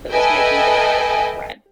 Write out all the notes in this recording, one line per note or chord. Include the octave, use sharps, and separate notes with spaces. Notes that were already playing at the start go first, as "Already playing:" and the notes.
A4 B4 D#5 E5 G5 G#5